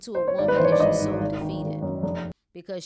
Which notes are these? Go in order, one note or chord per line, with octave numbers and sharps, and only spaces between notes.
C5
C#5
G#1 D5
B4
C5
E3 C#5
D5
G#1 D#5
G#2
G#1
D#3
G#1
F#2
F1